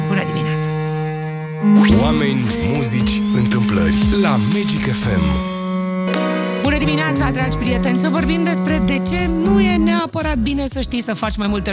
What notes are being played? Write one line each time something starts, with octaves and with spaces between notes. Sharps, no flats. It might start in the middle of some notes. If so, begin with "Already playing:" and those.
Already playing: D#3
G#3
A#3
G#3
A#3
G#3
F#3
D#3
C#3
D#3
F#3
G#3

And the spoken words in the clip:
Bună dimineața! Oameni, muzici, întâmplări la Magic FM. Bună dimineața, dragi prieteni! Să vorbim despre de ce nu e neapărat bine să știi să faci mai multe